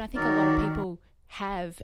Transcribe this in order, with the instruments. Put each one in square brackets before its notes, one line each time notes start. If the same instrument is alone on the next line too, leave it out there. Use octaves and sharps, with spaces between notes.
[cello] D#3 [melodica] F#3 A#4 D5